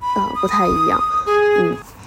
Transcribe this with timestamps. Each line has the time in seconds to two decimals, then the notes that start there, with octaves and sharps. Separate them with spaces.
0.02 B5
0.35 D#6
1.26 G#4